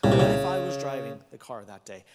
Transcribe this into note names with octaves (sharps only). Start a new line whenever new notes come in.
C2 A#2 C#3 G3
C3
C#3